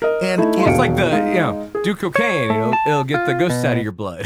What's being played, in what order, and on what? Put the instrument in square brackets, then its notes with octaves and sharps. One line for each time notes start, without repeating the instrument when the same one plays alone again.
[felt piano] A#4 D#5
A3 D#4 E4
E1 D#2 B2 F5 C#7 D7
G#3 D#4 F5
G#4
[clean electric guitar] C#5
A3
A5
F4
B2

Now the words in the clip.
And Well, it- it's like the you know do cocaine, it'll it'll get the ghosts out of your blood.